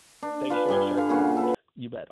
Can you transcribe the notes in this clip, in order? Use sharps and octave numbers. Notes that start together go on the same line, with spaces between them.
D4
F4 B4 G#5
G2 G3 G#5
D3 F5
A#2 C#3 F4 F#4
A4 B4